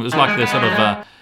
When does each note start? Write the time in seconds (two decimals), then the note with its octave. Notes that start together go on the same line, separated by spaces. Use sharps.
0.14 D#3
0.28 G#3
0.42 B3
0.52 G#3
0.62 F#3
0.72 G#3